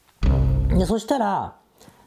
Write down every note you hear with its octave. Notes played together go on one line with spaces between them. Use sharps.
G1 C2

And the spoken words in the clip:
で、そしたら、